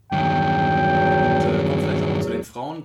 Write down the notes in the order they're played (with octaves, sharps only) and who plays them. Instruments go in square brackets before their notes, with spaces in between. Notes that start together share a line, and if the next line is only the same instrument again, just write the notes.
[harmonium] E2 F#3 [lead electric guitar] G2 D#3 [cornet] G5